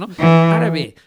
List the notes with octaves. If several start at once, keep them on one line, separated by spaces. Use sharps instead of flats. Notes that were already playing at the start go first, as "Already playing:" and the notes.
E3